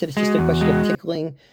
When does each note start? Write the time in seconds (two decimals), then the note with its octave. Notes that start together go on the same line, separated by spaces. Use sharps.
0.16 G#3 F#4
0.39 E2
0.61 G#3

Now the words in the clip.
that it's just a question of tickling